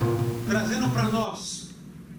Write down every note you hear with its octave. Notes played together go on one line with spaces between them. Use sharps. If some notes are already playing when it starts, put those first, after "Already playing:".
A#2 B3
A#2
A3
B2
G#3